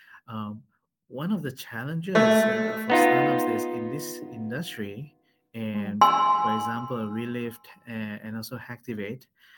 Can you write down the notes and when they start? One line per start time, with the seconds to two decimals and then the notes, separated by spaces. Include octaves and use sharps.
2.15 A3
2.90 B3 D#4 F4
6.01 G#5 C6 E6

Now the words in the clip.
Um, one of the challenges uh, for startups that's in this industry, and for example, Riliv and, and also Hacktiv8,